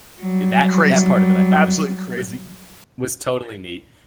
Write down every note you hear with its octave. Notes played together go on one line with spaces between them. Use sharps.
F#3 G3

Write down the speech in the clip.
that crazy. that part of it I thought absolutely was, crazy. was, was, totally neat.